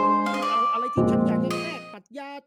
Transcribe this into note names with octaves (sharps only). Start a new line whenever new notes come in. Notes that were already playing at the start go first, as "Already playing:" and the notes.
Already playing: G#3 D4 G#4 C5
F5
D#5
D5
A#2 F3 G#3 C4 F4
D#5